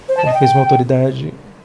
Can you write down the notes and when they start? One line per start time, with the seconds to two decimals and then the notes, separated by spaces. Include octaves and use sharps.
0.09 C5
0.17 A5
0.25 D#5
0.34 G5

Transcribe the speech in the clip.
ele fez uma autoridade.